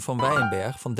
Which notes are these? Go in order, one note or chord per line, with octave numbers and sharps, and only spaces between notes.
B5
C6
D6
F6
G5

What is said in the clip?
van Weyenberg van